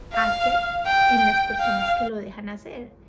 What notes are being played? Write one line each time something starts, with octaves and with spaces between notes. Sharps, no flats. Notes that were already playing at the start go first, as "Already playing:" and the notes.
F5
G5
F5